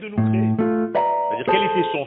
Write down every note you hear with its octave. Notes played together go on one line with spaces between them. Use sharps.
A2
A3 F4
B4 D5 E5 F#5 A#5
G#4 A4 C5 A5